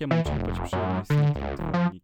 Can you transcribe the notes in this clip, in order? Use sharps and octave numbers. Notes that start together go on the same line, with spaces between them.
E3
D2
F1
F#2
D3
C#2
D#1
F3